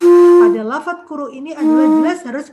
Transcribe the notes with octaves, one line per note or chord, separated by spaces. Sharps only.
F4
D#4